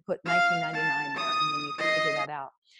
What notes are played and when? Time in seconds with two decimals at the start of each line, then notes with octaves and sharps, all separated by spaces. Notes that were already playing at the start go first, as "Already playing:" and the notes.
0.26 F5
0.74 A5
1.16 D#6
1.79 D#5 C7